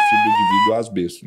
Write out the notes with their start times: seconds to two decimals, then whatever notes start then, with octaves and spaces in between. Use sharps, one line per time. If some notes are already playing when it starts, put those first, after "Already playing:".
Already playing: G#5
0.27 A5
0.35 A#5
0.51 B5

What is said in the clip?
fibra de vidro asbesto.